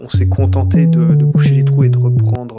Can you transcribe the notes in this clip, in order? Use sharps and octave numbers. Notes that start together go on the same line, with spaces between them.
F#2
F#2
E3
D3
D3
C#3
B2
A2